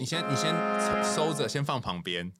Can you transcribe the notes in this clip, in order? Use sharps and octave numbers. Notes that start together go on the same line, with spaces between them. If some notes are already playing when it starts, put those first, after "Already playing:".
F#3 G#3 C4 F4